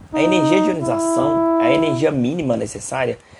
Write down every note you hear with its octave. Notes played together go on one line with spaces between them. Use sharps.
D#4
E4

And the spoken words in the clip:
A energia de ionização é a energia mínima necessária